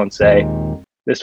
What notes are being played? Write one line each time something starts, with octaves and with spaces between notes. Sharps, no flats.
D#2 A#2 D#3 G#3 C4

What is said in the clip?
and say, this